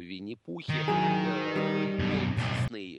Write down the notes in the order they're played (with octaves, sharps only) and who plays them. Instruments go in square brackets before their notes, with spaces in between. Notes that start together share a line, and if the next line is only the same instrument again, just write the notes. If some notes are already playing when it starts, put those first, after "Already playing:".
[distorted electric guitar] D#3
[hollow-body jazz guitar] F#3 E4 G#4
G3 D#4
[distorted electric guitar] F#2 B2
B1 A2